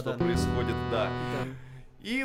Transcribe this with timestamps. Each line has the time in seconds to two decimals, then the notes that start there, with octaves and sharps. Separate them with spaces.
0.20 B2 F3 F#4
0.34 E2 G2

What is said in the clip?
что да. происходит, да. да. И,